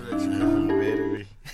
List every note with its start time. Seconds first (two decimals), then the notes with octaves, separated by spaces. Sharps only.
0.12 C#4 D#4
0.40 D4 E4
0.69 G4 A4
0.88 G4 A4